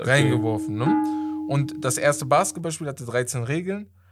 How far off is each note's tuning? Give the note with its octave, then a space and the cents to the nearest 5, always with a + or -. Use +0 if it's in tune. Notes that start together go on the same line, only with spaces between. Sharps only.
D#4 +15
D#4 -15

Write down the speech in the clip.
Okay. reingeworfen. Ne? Und das erste Basketballspiel hatte 13 Regeln.